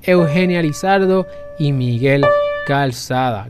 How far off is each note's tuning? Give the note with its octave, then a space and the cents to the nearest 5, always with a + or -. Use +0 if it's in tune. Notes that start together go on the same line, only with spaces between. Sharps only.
D5 -25
D5 -15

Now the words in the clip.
Eugenia Lizardo y Miguel Calzada.